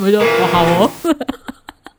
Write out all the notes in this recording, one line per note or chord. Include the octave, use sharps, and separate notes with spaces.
A#2 E3 A#4